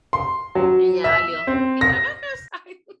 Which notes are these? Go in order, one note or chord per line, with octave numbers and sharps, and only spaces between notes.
C6
F#3
E5
C4
A#6